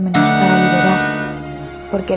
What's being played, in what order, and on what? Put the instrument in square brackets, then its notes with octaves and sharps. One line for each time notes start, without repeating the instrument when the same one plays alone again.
[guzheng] D3 [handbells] A3 [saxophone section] B3 D4 D#4 [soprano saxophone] F#5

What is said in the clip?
menos para liberar, porque